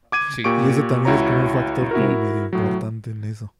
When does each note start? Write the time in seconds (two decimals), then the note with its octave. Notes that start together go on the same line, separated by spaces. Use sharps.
0.12 D6 G#6 D#7
0.44 A#2 G4 C#6 D7
1.05 C#2 E4 F#4 C#5 A#5
1.91 E4 F#4 A#4
2.53 A2 F#3